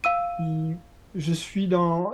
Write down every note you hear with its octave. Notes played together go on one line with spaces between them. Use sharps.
F5 E6 D#7